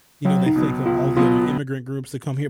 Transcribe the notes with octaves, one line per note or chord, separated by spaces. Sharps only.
C#2 F#3
D#4
B2 F#3 B3
C#2 F4
B2 F#3 B3 F4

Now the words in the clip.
You know, they think of all the other immigrant groups that come here.